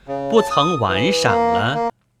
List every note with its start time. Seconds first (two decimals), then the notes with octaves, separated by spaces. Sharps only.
0.08 C#3
0.37 A5
0.51 D#6
0.88 E3
1.28 A#3
1.75 A#3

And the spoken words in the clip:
不曾玩赏了。